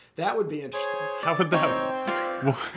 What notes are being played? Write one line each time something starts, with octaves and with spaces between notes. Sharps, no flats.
G#4 C5 C#5
D5
C4 D#4 C#5
F4 D5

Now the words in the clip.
that would be interesting How would that?